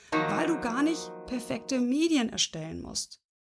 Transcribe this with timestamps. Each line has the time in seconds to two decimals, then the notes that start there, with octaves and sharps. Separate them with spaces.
0.12 D#3 F3 F#3 A#3 D#4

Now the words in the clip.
weil du gar nicht perfekte Medien erstellen musst.